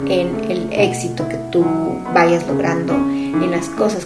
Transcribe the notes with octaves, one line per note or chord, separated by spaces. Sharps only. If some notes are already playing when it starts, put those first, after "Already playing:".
Already playing: E2 C#3 C#4
A3
B2
E4
F#3
B3
C#3
C#4
E3
A3